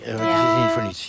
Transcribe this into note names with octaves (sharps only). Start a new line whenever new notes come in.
E4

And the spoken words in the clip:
Uh, want ja. je zit hier niet voor niets.